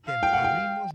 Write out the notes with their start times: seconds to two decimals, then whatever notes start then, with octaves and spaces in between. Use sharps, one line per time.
0.08 F5
0.23 G5
0.33 F#5
0.44 G5